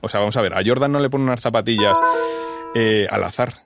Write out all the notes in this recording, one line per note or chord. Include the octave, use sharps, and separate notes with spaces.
B4
E4
B4
A#4